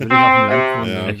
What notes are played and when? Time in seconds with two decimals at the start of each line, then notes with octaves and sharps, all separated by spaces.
0.10 C4
0.51 C3